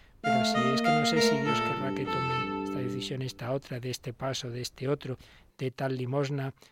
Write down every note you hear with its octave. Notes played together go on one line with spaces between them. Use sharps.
A3 F5
A#3 D#5
F5
A3 A#4
A#2 A4
G2
F2 A4
G2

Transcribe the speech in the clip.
Pero si es que no sé si Dios querrá que tome esta decisión, esta otra, de este paso, de este otro, de tal limosna,